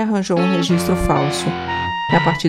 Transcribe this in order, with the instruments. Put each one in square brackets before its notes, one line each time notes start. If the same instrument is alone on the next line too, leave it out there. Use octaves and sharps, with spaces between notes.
[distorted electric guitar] C#4 [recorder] A4
[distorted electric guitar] F2 [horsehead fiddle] F4 [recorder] D5
[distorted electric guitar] F2 F#5
[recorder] A#5
[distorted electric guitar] D2 [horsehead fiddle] B5